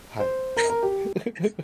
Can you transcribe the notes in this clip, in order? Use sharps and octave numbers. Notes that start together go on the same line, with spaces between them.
C5
A#4
A#4
G4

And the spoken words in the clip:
はい。